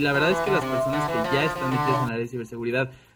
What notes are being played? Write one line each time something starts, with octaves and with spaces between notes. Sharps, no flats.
F3
E3
D3
C3
D3
E3
F3
F3
F3
D3
A2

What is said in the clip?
la verdad es que las personas que ya están metidos en la área de ciberseguridad